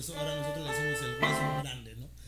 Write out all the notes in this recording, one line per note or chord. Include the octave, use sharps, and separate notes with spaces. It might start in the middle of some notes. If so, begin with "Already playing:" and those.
D4
A4
D2 C4 E5 C6